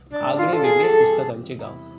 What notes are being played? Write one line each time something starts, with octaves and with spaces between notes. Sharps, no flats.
D4
F4
A4
G#4
A4